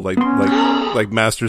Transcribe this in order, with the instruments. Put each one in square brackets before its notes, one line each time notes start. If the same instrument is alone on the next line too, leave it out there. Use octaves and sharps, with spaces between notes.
[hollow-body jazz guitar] B3 C6 [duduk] C#4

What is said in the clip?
like like like master